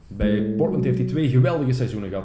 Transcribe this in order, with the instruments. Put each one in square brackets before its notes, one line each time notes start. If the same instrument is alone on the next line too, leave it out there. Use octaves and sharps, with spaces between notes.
[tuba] A2 [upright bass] G#3
[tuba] F#3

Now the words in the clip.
Bij Portland heeft hij twee geweldige seizoenen gehad.